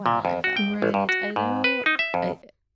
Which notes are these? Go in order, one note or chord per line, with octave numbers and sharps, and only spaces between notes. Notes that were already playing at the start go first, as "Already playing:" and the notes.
A#2
F2
F#4
G5
A1
G2
F#4
G#2
B4
D#4
E5
F2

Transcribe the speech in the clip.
how I felt. Right. I know. I